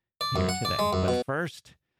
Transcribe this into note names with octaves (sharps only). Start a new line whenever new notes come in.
D5
F#2
F#5
D5
G#3
F#2
B2